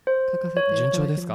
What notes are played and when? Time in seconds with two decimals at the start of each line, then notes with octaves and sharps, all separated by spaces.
0.07 C5
0.57 C#5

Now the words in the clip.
書かせて順調ですか？